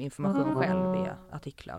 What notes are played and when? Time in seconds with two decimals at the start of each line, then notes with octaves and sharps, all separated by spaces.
0.23 G3
0.33 C#4
0.44 D#4
0.54 C3
0.65 F#3